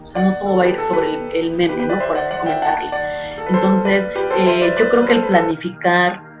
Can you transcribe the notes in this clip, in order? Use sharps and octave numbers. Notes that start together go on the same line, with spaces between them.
D5 F#5
A4
G4 B4
A4
G4 B4
G4 B4
G4 B4
B4 D5
C5 E5
D5 F#5
D5 F#5
E5 G5
F#5 A5
D5 F#5
A4
B4
A4 C5
B4 D5
G4 B4
A4 C5
C5 E5
B4 D5
B4 D5
B4
A4 C5
B4
A4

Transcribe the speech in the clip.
O sea, no todo va a ir sobre el, meme, ¿no? Por así comentarle. Entonces, eh, yo creo que el planificar,